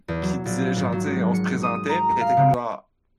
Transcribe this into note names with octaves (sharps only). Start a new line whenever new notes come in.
E2
F#3
A#1
G#1
F#3
G#3
C#7
D#6
A#5
F5
C#3